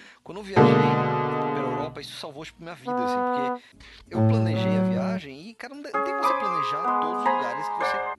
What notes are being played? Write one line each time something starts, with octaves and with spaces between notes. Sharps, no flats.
B2 D3 G#3 A#3
B3
A2
F#3
C#4 G#4
C5 B5 D6 D#6
G#3 B3
C5 G#5 A#5 B5
C5 D5 F#5